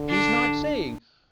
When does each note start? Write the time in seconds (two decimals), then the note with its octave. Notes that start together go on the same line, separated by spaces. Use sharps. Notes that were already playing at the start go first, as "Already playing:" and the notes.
Already playing: D3
0.08 D4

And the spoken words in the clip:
He's not saying,